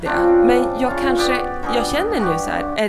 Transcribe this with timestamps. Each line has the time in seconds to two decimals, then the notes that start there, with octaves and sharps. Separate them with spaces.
0.06 C#3 F3 C4 D4
0.87 C#3 F4
1.16 B3 F#4 G4 D5
1.63 D3 G3 B3 G#4
2.19 G2 F#4 G4